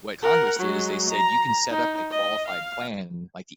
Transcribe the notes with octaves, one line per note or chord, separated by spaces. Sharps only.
A#4 F#5
F#3 G#3
A#5
D#4
D#5
F5